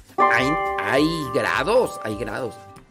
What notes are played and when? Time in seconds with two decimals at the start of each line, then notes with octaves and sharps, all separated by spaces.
0.18 G4 D5 C6